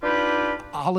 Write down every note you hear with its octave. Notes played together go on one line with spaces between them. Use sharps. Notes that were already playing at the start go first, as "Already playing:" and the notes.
D4 D#4 F4 G4 B4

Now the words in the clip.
I'll